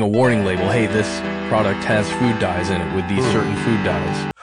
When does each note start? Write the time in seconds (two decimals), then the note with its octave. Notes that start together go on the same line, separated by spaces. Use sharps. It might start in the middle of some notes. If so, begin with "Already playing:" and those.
0.14 E5
0.24 E2 D5
0.57 E3 G3 E5
0.90 E2
1.24 E3 G3
1.57 E2
1.90 E3 G3
2.12 A5
2.24 E2 G5
2.57 E3 G3
2.90 E2
3.24 D3 G3
3.56 E2
3.90 D3 G3
4.08 G5